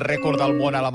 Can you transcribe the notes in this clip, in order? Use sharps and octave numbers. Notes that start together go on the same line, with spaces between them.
C5
C#4
C#5
D4
A#4